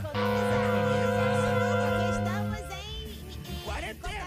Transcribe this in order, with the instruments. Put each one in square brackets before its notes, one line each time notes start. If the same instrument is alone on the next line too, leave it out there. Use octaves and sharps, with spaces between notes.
[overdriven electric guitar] G#2 [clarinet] B4 [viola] C5 F5